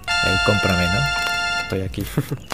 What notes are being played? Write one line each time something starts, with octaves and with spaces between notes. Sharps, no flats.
F5 A5 F6